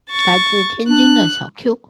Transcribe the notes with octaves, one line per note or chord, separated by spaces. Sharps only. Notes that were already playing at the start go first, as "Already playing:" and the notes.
C#6 A6
D4 F#6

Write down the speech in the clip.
来自天津的小 Q。